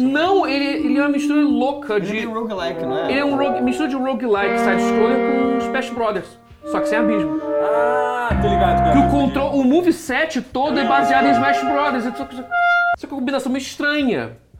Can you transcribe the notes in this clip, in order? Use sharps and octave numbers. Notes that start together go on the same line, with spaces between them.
D#4
D4
C3
E3
G4
C#4
E2
B2
F#4
G3 A#3
D#4 D5
A4 D5
C2 F4 F5
G#4 F5
F5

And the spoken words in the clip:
Não, ele, ele é uma mistura louca Ele de. é roguelike, não é? Ele é um rogue, mistura de roguelike side-scroller com Smash Brothers. Só que sem abismo. Ah, tô ligado. Que o control, o moveset todo Eu é baseado em Smash Brothers. Só que, só que a combinação meio estranha.